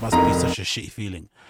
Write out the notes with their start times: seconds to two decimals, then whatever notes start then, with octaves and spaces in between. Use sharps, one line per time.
0.12 F1 F2 C3 D#3 A#5